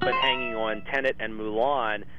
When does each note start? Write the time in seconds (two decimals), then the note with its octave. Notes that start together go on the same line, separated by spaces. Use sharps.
0.02 F#4
0.12 C5
0.22 A#5
0.32 E5